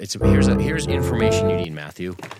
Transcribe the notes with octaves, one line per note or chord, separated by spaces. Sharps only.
C2 G2
D3
F2 C#3
G1 A3